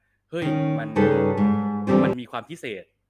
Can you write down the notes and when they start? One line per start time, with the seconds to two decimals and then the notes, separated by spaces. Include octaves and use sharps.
0.42 D#3 C#4
0.96 G2 C#3 D#4 G#4 A4 B4
1.37 G#2
1.87 E2 D3 G3 C4 F4